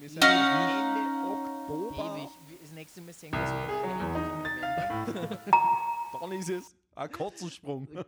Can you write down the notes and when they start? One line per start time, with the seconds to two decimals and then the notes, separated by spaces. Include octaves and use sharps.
0.22 C#4 D#4 F5 F#5
3.33 C2
3.69 G#4
3.83 F#3
4.00 E2
4.15 D#4
4.45 A6
4.63 F5
4.90 A2
5.53 A#5